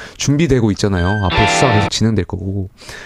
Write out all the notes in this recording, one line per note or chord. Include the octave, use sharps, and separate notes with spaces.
G6
E3 D4 G4 A4 F5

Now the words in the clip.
준비되고 있잖아요. 앞으로 수사가 계속 진행될 거고.